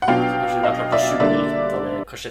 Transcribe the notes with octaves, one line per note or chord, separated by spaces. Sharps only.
F#5
B2 F#3 B3 D4 F4 F5 G5
D#5 F5
D5 E5
D3 G3 A#3 D4 D5 E5